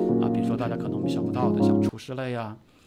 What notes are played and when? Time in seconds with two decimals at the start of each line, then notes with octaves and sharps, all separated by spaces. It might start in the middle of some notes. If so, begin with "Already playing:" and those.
Already playing: F#3 A#3 D#4 F4 F#4 G#4
0.09 A#2 C#4
0.27 F#3 A#3
0.47 C3
0.65 F3 A#3
0.84 C3 C4 D#4
1.03 F3 A#3 C#4 F4
1.22 G#2
1.41 F3 G#3
1.60 G#2 C#4 F4